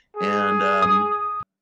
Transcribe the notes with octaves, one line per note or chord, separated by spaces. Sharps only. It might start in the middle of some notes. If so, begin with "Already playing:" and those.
G#4
D#6